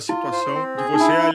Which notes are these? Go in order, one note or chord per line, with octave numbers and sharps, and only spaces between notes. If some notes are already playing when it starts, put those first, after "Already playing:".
E4 F4
C5
C4
G#4
D#4
D4 E4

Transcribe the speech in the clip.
situação de você